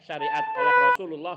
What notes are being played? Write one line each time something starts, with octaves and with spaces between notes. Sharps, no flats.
A5
B4